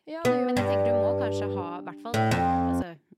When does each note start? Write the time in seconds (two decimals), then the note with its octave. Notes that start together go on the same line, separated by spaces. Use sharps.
0.25 B3
0.57 G2
2.14 A2
2.31 F2